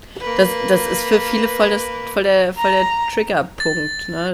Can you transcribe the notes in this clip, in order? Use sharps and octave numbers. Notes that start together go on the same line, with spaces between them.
A#3 B4
A#5
A6